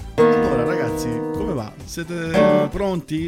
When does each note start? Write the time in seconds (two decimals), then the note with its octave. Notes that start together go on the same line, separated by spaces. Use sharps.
0.18 D#3 A#3 B3
2.34 F#3 G3 A3 D4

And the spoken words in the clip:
Allora ragazzi, come va? Siete pronti?